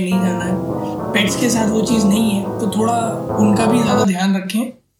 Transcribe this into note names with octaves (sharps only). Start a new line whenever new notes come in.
A2 F3 A#3
F2 C3 E3
G#2 D#3 G#3 B3 D4
A#2 F#3 A3 D4
C3 E3 G#3 C#4 E4
F2 C#3 E3 G3 A#3
E2 C#3 F3 A3 C4
A#2 G3 A#3 D4
A2 F#3 B3 D#4 F#4
A2 F#3 A3
C3 E3 G#3
A2 F3 G#3 B3
D3 F#3 A#3
A2 F#3 B3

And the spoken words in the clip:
नहीं जाना है। पेट्स के साथ वो चीज़ नहीं है तो थोड़ा उनका भी ज़्यादा ध्यान रखें।